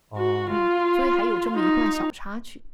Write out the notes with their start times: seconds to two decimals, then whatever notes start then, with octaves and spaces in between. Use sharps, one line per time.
0.17 F#4
0.51 F4
1.56 D#4